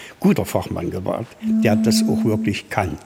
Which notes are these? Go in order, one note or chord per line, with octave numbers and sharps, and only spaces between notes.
A3